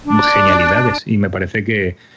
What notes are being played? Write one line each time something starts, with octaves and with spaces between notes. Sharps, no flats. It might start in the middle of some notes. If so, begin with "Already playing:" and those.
D4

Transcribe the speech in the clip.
genialidades y me parece que,